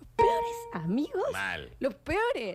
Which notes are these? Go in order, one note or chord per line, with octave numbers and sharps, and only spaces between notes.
A#4